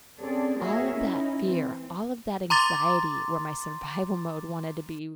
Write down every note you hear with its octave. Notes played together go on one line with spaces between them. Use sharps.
C4 C#4 G#4 A4 D5
A#3 F#4 G#4 A#4 C#5 E5
C#4 D#4 E4
E3 C4
A#5 C6 D6 A6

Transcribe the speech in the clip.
all of that fear, all of that anxiety where my survival mode wanted to be